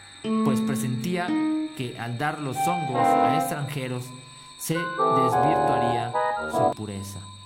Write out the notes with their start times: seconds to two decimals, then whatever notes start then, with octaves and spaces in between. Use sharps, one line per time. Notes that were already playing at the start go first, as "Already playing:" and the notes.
0.24 A3
1.28 D#4
2.56 G5
2.95 D2 D#3 C4 B4 F5
4.75 C5 F#6
4.99 E3 C4 G4 A4 D6
5.32 D#2 A#2 C#3 F4 F#5 G#5
6.15 B4 D#5 G#5 A#5 B5
6.37 D#2 F6
6.53 G2 A#2 D3 A#3 B3 E4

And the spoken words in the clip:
pues presentía que al dar los hongos a extranjeros se desvirtuaría su pureza,